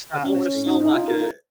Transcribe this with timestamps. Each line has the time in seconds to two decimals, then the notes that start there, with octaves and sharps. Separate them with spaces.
0.23 C#4
0.66 D#4
0.80 D#4
0.94 F4
1.08 A#4